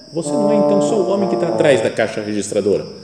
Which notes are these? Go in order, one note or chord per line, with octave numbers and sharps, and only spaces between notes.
D3
A#2
A#2
A2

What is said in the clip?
Você não é então só o homem que está atrás da caixa registradora.